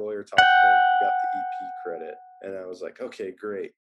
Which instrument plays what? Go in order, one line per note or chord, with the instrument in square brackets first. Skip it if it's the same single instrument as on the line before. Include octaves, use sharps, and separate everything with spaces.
[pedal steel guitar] F#5 G5